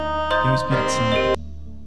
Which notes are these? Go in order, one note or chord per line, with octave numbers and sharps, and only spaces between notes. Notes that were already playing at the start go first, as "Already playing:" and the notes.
Already playing: D#4
C5 D#5 C6 D#6 G6
D#3 G3 C4
G4 A#4 D#5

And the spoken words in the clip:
que é o Espírito Santo.